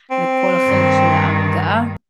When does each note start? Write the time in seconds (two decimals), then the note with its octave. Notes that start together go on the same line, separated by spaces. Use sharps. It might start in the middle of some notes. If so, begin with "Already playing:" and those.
0.11 C4
0.66 G2 D#3